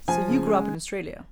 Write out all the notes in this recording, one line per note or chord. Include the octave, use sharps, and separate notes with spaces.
F3 G#5
C#3
G#3